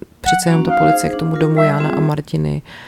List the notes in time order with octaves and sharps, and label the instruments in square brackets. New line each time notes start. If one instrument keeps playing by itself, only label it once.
[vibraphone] F#3 [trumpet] F#5
[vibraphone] A#3 C#4 F#4
[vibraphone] D#4 [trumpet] F5
[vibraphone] G#4 C5
D4
F4 A#4
[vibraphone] G3 [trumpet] E5
[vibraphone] C4 F4 G#4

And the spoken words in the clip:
přece jenom ta policie k tomu domu Jána a Martiny